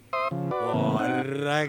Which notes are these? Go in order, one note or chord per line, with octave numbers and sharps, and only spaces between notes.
C5 E5 C6 D#6
C#3 F3
F#4 B4 D5
A2 C#3 E3 A#3 B3
C4 D#4 F#5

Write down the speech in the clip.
Ora,